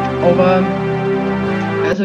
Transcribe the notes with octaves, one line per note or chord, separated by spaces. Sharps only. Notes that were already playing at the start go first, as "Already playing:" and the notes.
Already playing: E2 C3 G3 G4
G4
A2 E3 G3 G4